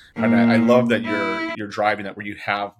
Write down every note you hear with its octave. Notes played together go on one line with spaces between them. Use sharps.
A#2
E4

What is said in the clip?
And I, I love that you're you're driving that where you have